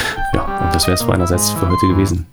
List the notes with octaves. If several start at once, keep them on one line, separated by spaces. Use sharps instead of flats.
A4
G5
C#4
G3
G3
D#5
A#2
E4
G#2
E3
C6
E2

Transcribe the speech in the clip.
Ja, und das wäre es meinerseits für heute gewesen.